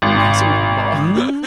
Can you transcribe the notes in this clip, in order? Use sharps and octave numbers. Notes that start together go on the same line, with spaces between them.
G#1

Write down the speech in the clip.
男性同胞，